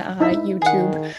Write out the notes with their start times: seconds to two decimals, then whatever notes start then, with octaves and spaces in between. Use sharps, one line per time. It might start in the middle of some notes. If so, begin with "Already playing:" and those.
0.20 D#4 E4 E5
0.62 D#3 G#4 F#5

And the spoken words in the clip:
uh, YouTube,